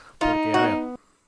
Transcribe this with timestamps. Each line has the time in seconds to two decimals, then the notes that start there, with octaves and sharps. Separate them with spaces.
0.21 D#4 F4
0.54 B3 F#4